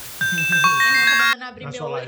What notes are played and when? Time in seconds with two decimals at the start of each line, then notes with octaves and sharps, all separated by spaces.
0.21 G6
0.38 E7
0.52 G6
0.64 C#6
0.80 A#6
0.94 C7
1.07 G#6
1.19 F6